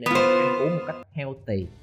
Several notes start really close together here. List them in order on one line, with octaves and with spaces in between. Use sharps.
B3 F4 C5